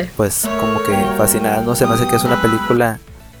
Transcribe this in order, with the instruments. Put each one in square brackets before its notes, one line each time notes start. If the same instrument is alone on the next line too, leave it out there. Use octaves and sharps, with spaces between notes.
[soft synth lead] A3 [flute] A#4 [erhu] C#5 [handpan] E5
[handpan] G3 A#3 F#4 [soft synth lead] G5
[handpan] F#3 B3 [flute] G4 [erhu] D#6
[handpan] G#3 G#4 [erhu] B4 [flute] E6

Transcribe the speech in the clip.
pues como que fascinadas no se me hace que es una película